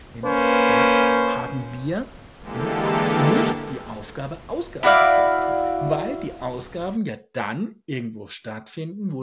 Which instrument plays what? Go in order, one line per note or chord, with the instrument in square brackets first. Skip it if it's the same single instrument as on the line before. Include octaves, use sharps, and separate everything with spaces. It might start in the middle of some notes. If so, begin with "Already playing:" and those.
[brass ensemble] A#3 C#4 B4 C5
[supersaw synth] D3 E3 G#3 A#3 G4 A4
[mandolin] E4 F#4 D5 F5